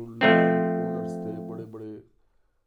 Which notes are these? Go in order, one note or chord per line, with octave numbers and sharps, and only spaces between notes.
F3 A3 C4